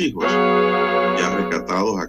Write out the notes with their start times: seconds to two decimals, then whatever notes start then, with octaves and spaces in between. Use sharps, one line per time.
0.21 F#3 B3 G#4 C#5 F5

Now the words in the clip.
hijos, ya rescatados a